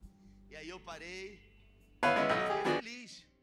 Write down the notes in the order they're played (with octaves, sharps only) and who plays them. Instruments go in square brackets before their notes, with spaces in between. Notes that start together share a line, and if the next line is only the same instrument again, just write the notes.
[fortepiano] B3 E4 B4 C#5 F5
G#3 B3 C#4 E4
B1 D#5
G4 G#4
F3 B3 D4 F#4 G#4